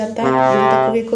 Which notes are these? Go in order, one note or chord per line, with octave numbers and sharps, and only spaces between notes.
C3